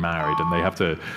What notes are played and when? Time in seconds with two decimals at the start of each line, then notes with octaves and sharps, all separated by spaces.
0.20 A5
0.23 D6
0.26 C#6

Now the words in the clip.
married, and they have to